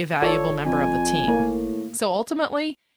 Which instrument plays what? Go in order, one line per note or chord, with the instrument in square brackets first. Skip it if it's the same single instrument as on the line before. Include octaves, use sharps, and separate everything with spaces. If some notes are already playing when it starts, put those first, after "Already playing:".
[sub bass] G1 [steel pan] F4 A4 D5 [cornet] C#5
[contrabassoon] F2 [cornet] G#5
[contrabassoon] A2 [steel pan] A#3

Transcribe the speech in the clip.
a valuable member of the team. So ultimately,